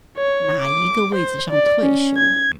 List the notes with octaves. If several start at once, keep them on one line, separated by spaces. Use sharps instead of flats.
C#5
D6
C5
D5
C#4
G#6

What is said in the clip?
哪一个位置上退休，